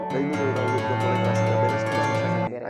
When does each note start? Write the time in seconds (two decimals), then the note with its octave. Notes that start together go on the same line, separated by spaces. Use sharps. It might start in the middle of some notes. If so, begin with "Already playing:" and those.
Already playing: F#3 A3 D5
0.10 D3
0.33 A2 F5
0.56 A3
0.68 F5
0.78 A2
1.00 F#3 F#5
1.15 F#5
1.24 A2
1.35 F5
1.46 A3
1.69 A2 D5
1.86 C#5
1.92 A3 D5
2.04 F5
2.14 F3